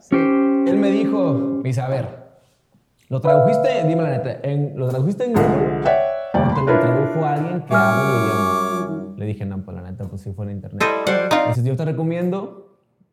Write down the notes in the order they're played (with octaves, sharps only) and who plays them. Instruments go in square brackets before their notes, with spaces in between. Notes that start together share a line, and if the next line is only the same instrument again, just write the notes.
[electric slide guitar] C#4 G4 C5
[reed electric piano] B4 E5 F5
[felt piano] C2 D3 F3 G#3
C#5 D5 E5 F#5 G5
F1 D#2 G3 D5 G5
B5 C6
D4 E4 F4 A#4 B4 C#5
[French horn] F#2 [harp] G3 [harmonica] C#5 D6 [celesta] E5 G#5 F6
[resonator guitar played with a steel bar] G3 E4 [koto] A4 C5 D#5
[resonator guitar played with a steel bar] G3 C5 D5 [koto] F#5
[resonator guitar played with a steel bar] C4 D5 F5 [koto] D#4 F4